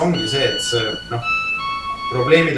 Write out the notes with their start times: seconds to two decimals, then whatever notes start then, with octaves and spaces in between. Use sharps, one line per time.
0.15 F#6
1.23 E6
1.60 C#6
1.96 C#6